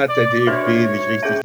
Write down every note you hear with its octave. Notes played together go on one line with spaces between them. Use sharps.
D5
D4 F#4 B4 C#5 E5
C#5
C#4 G#4 C#5 E5 A5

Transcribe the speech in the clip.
hat der DFB nicht richtig